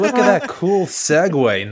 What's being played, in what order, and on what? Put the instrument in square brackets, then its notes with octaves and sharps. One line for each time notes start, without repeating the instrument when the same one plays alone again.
[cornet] B3